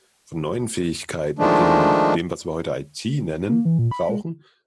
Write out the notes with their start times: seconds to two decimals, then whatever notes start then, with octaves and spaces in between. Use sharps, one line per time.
1.39 D#3 F3 G#3 A3 D4
3.49 A#3
3.65 E3
3.79 A#2
3.91 B5
4.09 G#3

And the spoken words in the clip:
von neuen Fähigkeiten in dem, was wir heute IT nennen, brauchen,